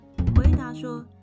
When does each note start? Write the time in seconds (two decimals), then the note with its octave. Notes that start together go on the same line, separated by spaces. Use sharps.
0.18 F2
0.27 A#2
0.36 F2
0.44 E2
0.53 D#3